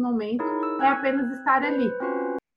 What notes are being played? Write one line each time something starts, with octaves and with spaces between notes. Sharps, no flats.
D#4 E4 G#4 A#4 C#5
E6
C4 F#6 G#6
B4 C5
C4 C#4 F4 F#4 B4 C5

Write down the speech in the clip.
momento é apenas estar ali.